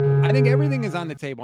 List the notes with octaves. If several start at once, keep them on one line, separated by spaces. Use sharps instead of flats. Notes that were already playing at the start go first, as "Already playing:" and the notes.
Already playing: C#3